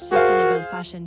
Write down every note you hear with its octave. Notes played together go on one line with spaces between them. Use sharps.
F#4 G#4 A#4 C5 F5